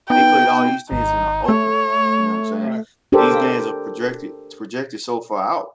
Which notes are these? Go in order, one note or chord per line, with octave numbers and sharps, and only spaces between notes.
B3 D#4 G5
G#1 D#4
A3 C#5
D4 G4 A4 A#4 C5